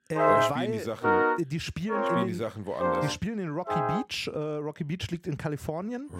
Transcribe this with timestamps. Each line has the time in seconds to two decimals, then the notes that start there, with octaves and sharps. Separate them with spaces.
0.14 D#4 G#4 C5 E5
1.02 B3 D#4 F#4 A#4
1.90 C4 F4 A#4 C#5
2.79 A#3 D4 G4 C5
3.66 D#4 G#4 C5 E5 G5